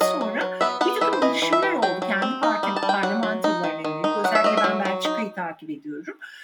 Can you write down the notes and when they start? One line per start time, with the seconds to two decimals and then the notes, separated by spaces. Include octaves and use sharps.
0.01 F#3 D#5
0.21 F#3
0.41 F#3
0.61 B3 E5
0.81 B3 F#5
1.01 E3 E5
1.13 C5
1.22 E3 D#5
1.42 E3
1.53 E5
1.62 E3
1.82 F#3 G5
2.02 F#3
2.22 C4
2.43 D#4
2.63 G3
2.76 A5
2.83 G3
2.89 G5
3.03 F#3 F#5
3.23 F#3
3.44 D#4
3.64 D#3
3.84 D#3
4.04 D#4
4.24 F#3 F#5
4.35 E5
4.44 A3 D#5
4.57 E5
4.64 F#3
4.85 F#3
5.05 D#4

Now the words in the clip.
sonra bir takım girişimler oldu kendi parti parlamentolarına yönelik. Özellikle ben Belçika'yı takip ediyorum.